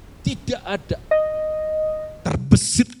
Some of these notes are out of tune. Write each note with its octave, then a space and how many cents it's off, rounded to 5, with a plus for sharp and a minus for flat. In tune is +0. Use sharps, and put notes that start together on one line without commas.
D#5 -5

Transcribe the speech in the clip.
Tidak ada. Terbesit